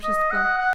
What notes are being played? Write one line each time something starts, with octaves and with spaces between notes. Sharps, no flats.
D#5
F#5
F#5